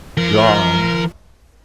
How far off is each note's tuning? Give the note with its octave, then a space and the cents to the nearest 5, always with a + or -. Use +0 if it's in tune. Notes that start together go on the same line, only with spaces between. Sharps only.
F3 -40 A#4 -5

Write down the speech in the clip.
God